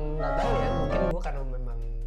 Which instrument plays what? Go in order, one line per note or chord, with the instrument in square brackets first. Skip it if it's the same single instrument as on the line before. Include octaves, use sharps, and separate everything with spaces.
[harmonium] C#4 D#5 E5
[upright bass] E1 [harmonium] A3 C4 [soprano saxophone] C#5
[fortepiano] F3 D#4 D5